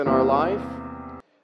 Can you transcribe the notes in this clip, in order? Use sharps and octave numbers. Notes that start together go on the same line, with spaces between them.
E2 C3 G3 A#3 E4